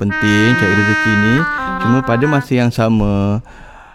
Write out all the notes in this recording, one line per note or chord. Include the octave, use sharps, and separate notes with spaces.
D#4
D4
C4
C4
C4
B3